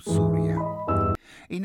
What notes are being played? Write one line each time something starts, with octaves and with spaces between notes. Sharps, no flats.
G#2 E3 G#3
D#5 B5
E2 G2 E3 D#5 E6